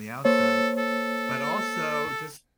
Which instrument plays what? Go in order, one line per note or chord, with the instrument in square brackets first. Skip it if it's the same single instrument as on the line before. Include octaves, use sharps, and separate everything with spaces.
[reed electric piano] A#3 C5 C#5 [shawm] A4
[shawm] A4